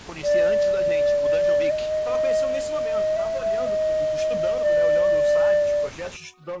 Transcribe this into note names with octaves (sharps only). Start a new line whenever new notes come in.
D5
D#5
E5
E5
D#5
D5